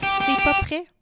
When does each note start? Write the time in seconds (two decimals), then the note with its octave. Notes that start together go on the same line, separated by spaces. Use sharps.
0.03 G4
0.20 G4
0.39 G4